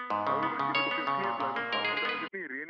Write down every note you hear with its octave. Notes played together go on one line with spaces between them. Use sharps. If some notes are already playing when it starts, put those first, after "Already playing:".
Already playing: B3
G#2
C#3
B3
C#3
C#3 C#5
B3
C#3
A#2
A#2
A#3
G#2 A#4
G#4
G#3
G#4
B3 B4